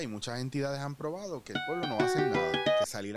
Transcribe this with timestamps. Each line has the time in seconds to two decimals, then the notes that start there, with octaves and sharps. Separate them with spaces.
1.55 F#5
1.83 G5
2.00 F#4
2.18 G4
2.35 B4
2.54 G#5
2.66 D#5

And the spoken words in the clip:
Y muchas entidades han probado que el pueblo no va a hacer nada, que salir